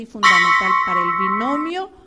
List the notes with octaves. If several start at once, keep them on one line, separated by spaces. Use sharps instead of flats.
C6 C#6 E6 A#6 B6 C#7